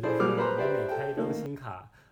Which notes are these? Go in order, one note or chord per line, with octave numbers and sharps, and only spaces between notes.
E4 G#4 A4 C5 D5
F#3 G3 A#3 G#4 D6 F6
B4 C5 A#5 C6
G4 B4 C5 D5 E5
A4 G5
D#3 A3 A#3